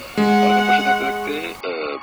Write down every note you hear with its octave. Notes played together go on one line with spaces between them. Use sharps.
G#3 F#5